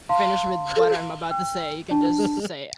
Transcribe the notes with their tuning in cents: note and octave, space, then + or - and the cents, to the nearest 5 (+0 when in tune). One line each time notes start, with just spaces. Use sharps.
F5 +0 A5 +40 C6 +0
G5 +20 E6 +40
D4 +10 A5 +0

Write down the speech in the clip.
finished with what I'm about to say, you can just say.